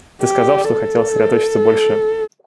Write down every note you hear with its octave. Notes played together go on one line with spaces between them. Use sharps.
G4
A4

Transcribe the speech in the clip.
ты сказал, что хотел сосредоточиться больше,